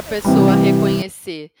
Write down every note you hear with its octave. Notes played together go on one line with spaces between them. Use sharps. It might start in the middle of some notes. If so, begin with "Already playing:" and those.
C3 E3 G3